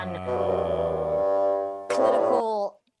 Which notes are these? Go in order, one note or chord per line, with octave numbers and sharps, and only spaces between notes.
B2
G2
F#2
G2
F#2
G2
F#2
G2
G2
A2
G2
A2